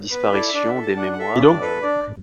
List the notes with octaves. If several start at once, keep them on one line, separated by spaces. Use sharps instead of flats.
B3 B4
E4 A4 D5
E5
D4 D5
E5
A4
A5
D4 F#5
F#5
A4 E5
D4 D5
A4 B4
D4 D5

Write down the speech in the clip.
disparition des mémoires. Et donc, euh... je